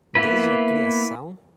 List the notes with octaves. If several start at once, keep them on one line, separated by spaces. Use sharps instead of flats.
A#3 B3 E4 B4